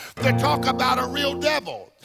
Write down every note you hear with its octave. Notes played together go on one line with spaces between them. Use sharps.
F2 A#2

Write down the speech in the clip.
to talk about a real devil.